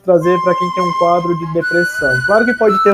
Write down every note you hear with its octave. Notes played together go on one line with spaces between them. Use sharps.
C6
F#6
E6